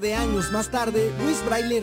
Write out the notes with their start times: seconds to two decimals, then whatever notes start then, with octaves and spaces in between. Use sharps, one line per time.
0.15 B1 C#4 D6
0.36 E6 G6 A6
0.75 A#3
0.97 C3
1.19 G#3 G4 A#4
1.52 F5 G#6 A6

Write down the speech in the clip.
de años más tarde, Luis Braille